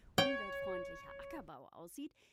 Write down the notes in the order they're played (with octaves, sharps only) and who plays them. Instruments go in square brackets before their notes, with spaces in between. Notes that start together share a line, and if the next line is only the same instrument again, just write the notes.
[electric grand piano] C#5 [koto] G5